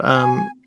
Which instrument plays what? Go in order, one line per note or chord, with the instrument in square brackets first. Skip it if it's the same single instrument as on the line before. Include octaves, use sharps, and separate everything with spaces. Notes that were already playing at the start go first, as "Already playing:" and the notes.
[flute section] G#5